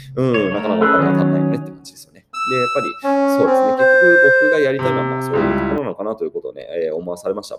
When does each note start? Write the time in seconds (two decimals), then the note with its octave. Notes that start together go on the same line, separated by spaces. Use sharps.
0.34 C#5
0.52 A3 A#4
0.81 C#4 G#4 A4 B4
0.99 D#3 F#3
2.34 E6
3.04 C#4
3.46 C4
3.78 C5
4.79 C3
5.34 C#2 G3 E4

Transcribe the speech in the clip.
うん、なかなかお金が足んないよねって感じですよね。で、やっぱりそうですね、結局僕がやりたいのはまあそういうところなのかなということをね、えー、思わされました。